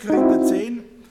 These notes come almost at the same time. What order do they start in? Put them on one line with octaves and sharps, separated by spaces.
D#4 F#4 C4 E4